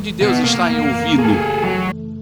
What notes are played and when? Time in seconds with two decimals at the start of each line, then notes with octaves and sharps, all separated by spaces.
0.21 B2
0.44 A#3
1.19 G#4 A4
1.64 F#3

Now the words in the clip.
de Deus está em ouvi-lo?